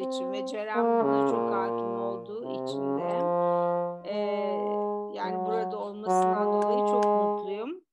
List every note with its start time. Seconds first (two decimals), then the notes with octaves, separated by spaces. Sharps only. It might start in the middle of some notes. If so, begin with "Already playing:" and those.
Already playing: C4
0.75 A#3
1.02 C#3
1.30 A#2
2.42 C3
2.71 C#3
2.99 F3
4.11 G#3
5.23 F#3
6.06 F#3
6.36 G#3